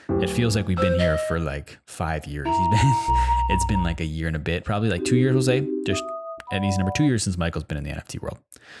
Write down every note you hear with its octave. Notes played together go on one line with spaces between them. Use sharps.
D1 A2 G4
C5 E6
D#5
E4 A#5
B1
C4 D#4 F#4 G4
E5 D#6
D5 F#5 B5